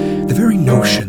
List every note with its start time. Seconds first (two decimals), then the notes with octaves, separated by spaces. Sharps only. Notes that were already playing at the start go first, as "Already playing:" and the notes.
Already playing: G2 D#3 G3 F4
0.67 G#2 D#3 G3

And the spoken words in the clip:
The very notion